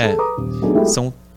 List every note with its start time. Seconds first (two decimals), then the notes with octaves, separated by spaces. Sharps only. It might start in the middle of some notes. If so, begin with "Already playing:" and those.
0.03 G#4 A4 A5
0.18 B4 A#5 D6 D#6
0.37 D#1
0.62 F#3 A3 B3 D4 D#4 G#4
0.75 F#3 G#3 A3 B3 E4 G4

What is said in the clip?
É. São